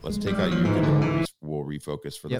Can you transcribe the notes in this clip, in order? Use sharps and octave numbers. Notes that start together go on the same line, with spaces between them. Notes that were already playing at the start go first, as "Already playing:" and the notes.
G#3
G3
F#3
F3
G#2 E3
D3
E3